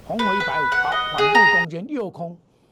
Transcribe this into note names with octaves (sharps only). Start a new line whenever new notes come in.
B4
B4
F#5
D#5
G#4
A#5